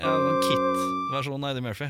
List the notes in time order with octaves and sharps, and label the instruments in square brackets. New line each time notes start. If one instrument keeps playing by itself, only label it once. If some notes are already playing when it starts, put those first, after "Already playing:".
[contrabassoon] F#2 [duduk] C5 [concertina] D6